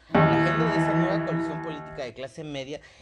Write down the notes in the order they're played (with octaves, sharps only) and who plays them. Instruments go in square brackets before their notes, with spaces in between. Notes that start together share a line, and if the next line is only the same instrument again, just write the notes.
[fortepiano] D#2 [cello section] E3